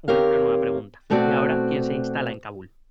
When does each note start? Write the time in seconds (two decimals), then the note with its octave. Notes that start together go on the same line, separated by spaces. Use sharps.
0.08 D#2 C4 G4 A#4 C#5 F5
1.10 B2 A3 C4 F#4 D5